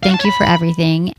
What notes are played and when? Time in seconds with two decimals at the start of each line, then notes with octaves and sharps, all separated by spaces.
0.03 F5
0.09 F#4
0.14 A5
0.19 C#5
0.25 B5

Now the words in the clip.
Thank you for everything.